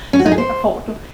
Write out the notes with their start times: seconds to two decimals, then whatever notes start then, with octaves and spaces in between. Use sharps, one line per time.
0.13 C#4
0.19 F#4
0.26 D#4
0.32 G#4
0.38 C5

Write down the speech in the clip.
Så her får du